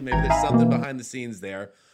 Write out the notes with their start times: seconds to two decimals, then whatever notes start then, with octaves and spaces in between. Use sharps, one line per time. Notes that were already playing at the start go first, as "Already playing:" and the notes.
0.11 G#1 E3 G5 A#5 G#6
0.30 D#4 E5 F5 G#5 A#5 B5
0.50 B2 E3 A#3